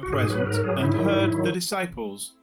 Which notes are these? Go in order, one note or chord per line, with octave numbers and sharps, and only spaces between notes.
F#4
G#2 G#4
F#3 B4
G#2 A#4
F#3 G#4
G#2 E4
D#3 F#3
G#2
D#3 F#3